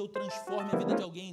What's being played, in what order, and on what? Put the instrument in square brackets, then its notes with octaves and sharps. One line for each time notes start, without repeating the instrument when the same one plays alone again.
[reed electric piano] C5
E5 A5
F#4
D#5 A5 E6
D3 F3 G3 A#3 B3 E4
G#3 A#3 C4 C#4 D#4 F4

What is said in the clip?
eu transforme a vida de alguém,